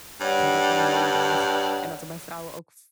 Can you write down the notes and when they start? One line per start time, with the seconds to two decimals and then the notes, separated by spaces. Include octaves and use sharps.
0.20 G2 C#5 D5 F#5